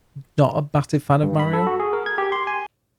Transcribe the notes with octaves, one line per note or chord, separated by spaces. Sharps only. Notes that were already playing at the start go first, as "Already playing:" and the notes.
G2
B5
A4
F#4
G#4
A#4
G#6
G4
C6
G#5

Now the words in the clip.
not a massive fan of Mario.